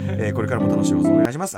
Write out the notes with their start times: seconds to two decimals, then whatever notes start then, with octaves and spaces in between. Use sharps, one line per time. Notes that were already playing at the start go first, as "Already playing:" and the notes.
Already playing: G2 D3 G3 C4 C5
0.60 A2 E3 G3 C4 D4 D5
1.05 E4 E5